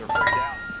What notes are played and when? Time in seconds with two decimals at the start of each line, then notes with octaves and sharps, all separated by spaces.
0.09 A5
0.15 F6
0.21 B5
0.27 A#6
0.33 B5